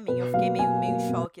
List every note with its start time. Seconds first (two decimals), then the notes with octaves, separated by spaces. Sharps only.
0.08 B2 B4
0.33 F#3 A#3 F5
0.59 B2 G#5
0.84 F#3 A#3
1.09 B2